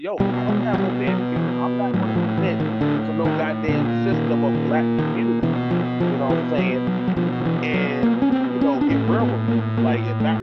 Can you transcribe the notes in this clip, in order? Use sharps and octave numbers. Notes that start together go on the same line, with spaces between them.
B2 G3
G#3
F#3
G3
F#3
E3
A2 F#3
F3
E3
D#3
D3
D#3
A#2 D3
D#3
D#3
D#3
B2 E3
F3
F3
E3
F#3
F#3
F#3
B2 F3
F3
E3
F#3
A#3
C#4
C4
C#4
D4
A2 C#4
A#3
B3
A#3
A#3
A3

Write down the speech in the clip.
yo, I don't want to have no damn kids. I'm not going to submit to no goddamn system of black community, you know what I'm saying? And, you know, get railroaded. Like not